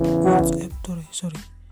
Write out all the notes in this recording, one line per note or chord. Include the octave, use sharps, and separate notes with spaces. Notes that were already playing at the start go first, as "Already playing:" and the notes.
Already playing: E2 C#3 E3
F#3 F#4